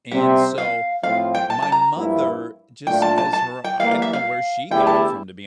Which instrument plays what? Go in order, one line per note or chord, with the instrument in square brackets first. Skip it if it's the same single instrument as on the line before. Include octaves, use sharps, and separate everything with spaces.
[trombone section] C3 G3 C4 G4 [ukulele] E5
[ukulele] F5
[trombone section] A2 F3 C4 F4 [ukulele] F5
[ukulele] G5
A5
A5
A#5
[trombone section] G2 F3 A#3 E4
[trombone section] A#2 A3 D4 F4 [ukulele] G5
[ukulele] A5
A5
A5
G5
[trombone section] E3 G3 A#3 [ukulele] F5
[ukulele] F5
E5
F5
[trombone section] E2 D3 A3 E4 G4 [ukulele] G5
[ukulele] A5